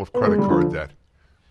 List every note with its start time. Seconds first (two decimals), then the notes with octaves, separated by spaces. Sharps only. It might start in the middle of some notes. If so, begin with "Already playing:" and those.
0.14 B3
0.26 G#3
0.38 G3
0.50 D3 F3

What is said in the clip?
of credit card debt.